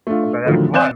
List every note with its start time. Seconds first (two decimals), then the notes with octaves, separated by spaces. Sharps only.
0.07 A3 D4 F4
0.45 A2 D3 D#3 F3 F#3
0.73 C4 D5 G#5 F#6 G6 E7